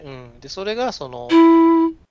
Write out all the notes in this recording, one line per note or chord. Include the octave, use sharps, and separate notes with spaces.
E4